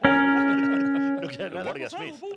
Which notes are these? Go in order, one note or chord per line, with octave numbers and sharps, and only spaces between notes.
C#4 A#4